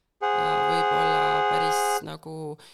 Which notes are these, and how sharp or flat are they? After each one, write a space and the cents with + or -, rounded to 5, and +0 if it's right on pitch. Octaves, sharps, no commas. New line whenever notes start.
G#4 -10 C5 +0 F#5 +0